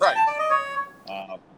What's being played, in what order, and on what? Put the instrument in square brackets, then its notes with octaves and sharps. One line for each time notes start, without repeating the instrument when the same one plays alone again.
[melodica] G5
A5
D5
D#5
C#5